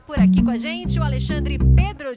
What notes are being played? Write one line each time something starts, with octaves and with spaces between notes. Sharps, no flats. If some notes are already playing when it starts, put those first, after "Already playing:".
F#3
A#3
C2
C#2
C2
C#4